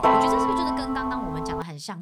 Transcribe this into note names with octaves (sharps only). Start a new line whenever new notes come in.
A3 C4 B5 E6